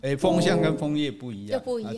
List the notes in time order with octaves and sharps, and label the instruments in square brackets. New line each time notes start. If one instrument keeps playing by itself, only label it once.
[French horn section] E2 C#3 F3 G#3 E4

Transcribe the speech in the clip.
哎，枫香跟枫叶不一样，不一样。